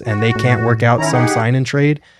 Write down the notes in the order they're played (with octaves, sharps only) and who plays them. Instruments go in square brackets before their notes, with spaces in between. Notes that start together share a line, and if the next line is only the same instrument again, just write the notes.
[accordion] F#4
[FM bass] A2
[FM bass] D#3 [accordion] C#4 E4 A#5
[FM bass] D#4 [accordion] G4 G#4 F#5